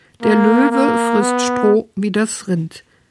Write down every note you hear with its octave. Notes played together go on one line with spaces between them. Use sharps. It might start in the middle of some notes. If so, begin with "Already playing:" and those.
A#3
A#3
B3